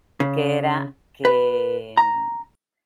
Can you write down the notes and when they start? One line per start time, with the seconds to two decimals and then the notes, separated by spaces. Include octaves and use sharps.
0.20 C#3
1.25 B4
1.97 A#5